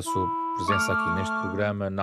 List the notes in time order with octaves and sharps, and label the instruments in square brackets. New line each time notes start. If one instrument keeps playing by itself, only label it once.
[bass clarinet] E4
[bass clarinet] A3 [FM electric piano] C#6 D6 F6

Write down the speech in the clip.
a sua presença aqui neste programa, na